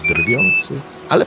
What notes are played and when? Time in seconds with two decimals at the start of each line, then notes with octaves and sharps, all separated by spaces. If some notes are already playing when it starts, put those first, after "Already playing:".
0.04 D7
0.16 D#7
0.27 C#7
0.38 E7